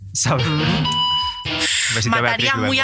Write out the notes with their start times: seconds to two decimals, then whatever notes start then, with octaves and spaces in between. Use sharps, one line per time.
0.39 A#4
0.58 D#2
0.85 B5
1.46 D#3 E3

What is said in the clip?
A Beatriz Mataría muy luego.